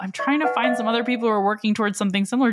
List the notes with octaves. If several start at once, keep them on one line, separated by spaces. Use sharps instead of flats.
D5 C#6
B4 F#5 G#5
C5 D#5 F5 D6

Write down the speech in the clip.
I'm trying to find some other people who are working towards something similar.